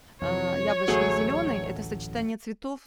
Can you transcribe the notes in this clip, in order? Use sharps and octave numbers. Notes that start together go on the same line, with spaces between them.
F2 C3 E3 C#5
D1 A1 F#3 A3 G#4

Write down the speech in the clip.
э, яблочный зеленый. Это сочетание цветов.